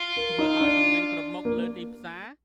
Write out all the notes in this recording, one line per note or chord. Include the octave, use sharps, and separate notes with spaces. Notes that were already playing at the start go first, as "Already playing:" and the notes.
Already playing: F4
A#4
D#4
D4
A#3